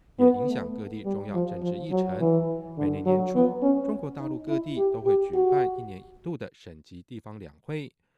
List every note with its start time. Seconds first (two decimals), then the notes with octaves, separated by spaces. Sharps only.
0.19 B3
0.48 A3
1.05 G3
1.34 F3
1.62 F3
1.91 F#3
2.20 E3
2.77 D3
3.06 F#3
3.35 B3
3.62 C#4
4.20 D#4
4.48 E4
4.78 G4
5.06 G4
5.34 F#4